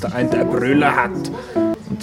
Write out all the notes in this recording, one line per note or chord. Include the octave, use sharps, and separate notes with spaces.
D#4
B2 F#3 E4
F#4
B2 F#3
C#3 E3
A2 E4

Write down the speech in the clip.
der eine eine Brille hat. Und